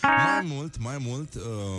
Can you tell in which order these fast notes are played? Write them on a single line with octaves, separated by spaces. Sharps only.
C#4 D#4 C#5